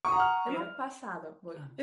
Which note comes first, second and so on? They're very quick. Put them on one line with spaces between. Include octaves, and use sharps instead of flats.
C#6 D#6 A#5 F#5 F6